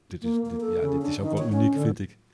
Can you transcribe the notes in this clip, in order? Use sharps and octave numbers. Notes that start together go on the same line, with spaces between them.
A#3
A#3
A4
C#3
D4
D#3
C#5
C#4
D3